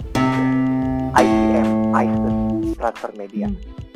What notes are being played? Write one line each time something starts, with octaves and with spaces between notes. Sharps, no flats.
C3
A2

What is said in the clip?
gitu ya ITM iceless transfer media Hmm.